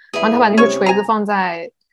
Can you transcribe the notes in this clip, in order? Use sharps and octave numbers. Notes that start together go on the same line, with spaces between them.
E2 E4 G#4
A2
C3 C#4 C#5 C#6
G#5 A#5